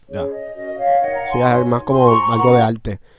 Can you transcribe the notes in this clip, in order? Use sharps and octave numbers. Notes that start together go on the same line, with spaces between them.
C#4 G#4 C#5
D#5
C#4 F#4 A#4 D#5
C#5 F5
D#4 A#4 C#5 D#5 F#5
F#5 A#5
G#5 C6
D#4 F#4 C#5
F#4 C5 G#5 C6
A#5 C#6
A#5 C#6
C#4 F#4 A#4 F#5 A#5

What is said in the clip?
Ya. Sí, es más como algo de arte.